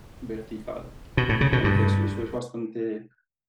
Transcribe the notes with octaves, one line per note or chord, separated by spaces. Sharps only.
B2
A2
C#3
B2
G2